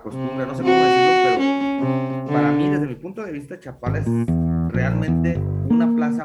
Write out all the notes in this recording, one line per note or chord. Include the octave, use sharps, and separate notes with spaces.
C3
F#4
C#4
C3
D3
G#1
A#2
E2
A#1
E2
G1
A#3